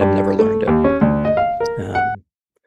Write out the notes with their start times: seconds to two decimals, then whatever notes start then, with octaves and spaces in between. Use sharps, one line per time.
0.01 G2
0.39 A3
0.67 D#2
0.84 C#4
1.01 D2
1.25 D#5
1.37 F5
1.60 A#4
1.95 F#5